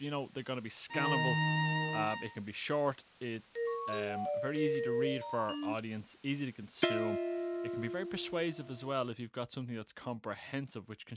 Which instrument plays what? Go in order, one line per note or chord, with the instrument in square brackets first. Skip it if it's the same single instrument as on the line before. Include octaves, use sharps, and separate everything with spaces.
[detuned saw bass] D#3 [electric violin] A#5
[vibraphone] A#4
C#6
G#4
F#5
D5
A#4
A#4
D5
A#5
D4
[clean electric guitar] F4 D#5 E5